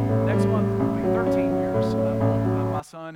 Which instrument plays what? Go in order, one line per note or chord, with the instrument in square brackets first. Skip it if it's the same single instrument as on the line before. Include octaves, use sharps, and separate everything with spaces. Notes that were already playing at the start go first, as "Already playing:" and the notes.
Already playing: [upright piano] A1 G3 B3
A2
G3
G3
A1
F#3
C#4
F#3
A2
C#4
A1
F#3